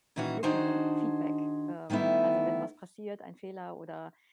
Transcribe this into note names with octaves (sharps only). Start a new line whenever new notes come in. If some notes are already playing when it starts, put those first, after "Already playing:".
A#2 D#3 E3 C#4 F#4
D#3 D4 D#4 F#4 G#4 C5
D#3 G3 A3 B3 E4